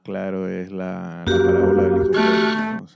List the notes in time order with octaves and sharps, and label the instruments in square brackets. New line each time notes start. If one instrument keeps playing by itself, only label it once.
[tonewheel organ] F#2 A#3 [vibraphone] F#4 G4
[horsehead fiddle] A3 [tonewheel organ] C#6 F6 F#6